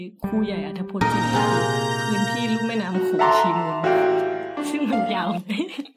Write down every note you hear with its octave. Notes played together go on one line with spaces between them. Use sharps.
G3
A#2 D#4 A#4 A#5 G6 A#6
C3 G#3 A#3 F4
F#4
E5 F#5 A5 A#5 C6 D6
A1 F#4 G4 F5 G5
D4
F5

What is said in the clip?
ครูใหญ่อัธพลเสนอคือพื้นที่ลุ่มแม่น้ำโขงชีมุนซึ่งมันยาวไหม